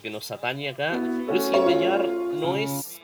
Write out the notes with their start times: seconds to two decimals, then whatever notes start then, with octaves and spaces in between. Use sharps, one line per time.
0.90 B3 E4 F#4
1.27 A3 C#4 F#4
1.54 C#5
1.66 F4
2.44 C#3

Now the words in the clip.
que nos atañe acá, Whiskey in the Jar no es